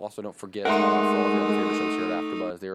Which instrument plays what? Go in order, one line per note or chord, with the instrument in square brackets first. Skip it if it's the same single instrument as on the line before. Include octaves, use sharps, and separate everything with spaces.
[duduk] G#3 [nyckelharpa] A3 D#4 [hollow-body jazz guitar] A#4 E5 [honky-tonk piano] F#5 C6